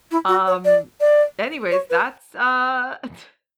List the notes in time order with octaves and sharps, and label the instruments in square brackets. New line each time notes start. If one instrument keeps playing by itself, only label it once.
[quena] E4
F#4
C#5
D5
D5
C#5
B4